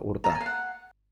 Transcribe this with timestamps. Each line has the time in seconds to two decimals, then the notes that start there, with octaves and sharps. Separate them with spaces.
0.24 A#5
0.29 A5
0.35 G#5
0.40 F5
0.46 F#5